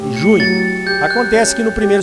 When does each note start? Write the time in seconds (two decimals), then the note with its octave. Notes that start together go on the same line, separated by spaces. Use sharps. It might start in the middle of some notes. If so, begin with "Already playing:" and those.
Already playing: A2 G4
0.17 C#7
0.40 F#3 A6
0.86 G4 G6
1.10 F#6
1.34 C#4
1.81 G4